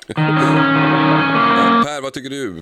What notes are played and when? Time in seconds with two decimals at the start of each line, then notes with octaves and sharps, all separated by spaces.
0.17 D#3
0.37 C#4
0.57 C#4
0.76 D#3
0.95 C#4
1.15 C#4
1.34 A#3
1.55 C#4